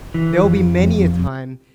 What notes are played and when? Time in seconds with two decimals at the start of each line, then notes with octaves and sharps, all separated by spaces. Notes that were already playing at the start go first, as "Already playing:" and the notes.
0.14 E3
0.43 F2